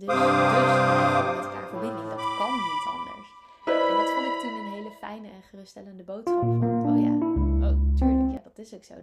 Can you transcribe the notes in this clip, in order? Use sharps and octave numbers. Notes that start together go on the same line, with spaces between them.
G2 C3 C5 F5 D6 D#6
A2
B5 D6
E4 B4 C5 D5 D#5 B5
F4
A#2
A#3
D4
E4
C#2
C4